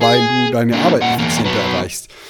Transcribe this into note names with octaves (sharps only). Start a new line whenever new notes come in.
G#4
A#2 D3
A#2 F#5
E2 A#3
F#3 B3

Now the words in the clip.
weil du deine Arbeit effizienter erreichst.